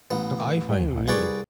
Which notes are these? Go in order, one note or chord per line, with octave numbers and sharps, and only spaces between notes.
A1 B3
C2 G#4 B4 D5 C#6